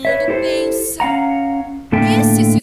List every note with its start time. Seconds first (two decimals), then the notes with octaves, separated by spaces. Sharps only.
0.05 B4 C#5 E5
0.28 E4 G4 A4 C5
1.00 C#4 F5 F#5 A#5
1.92 A2 D3 A#3 A4 E5 G5